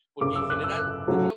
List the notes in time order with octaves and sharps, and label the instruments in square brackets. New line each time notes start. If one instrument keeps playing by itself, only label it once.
[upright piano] F#1 F#2 C#3 D6
E6
F#6
E6
C#3 F#3 A3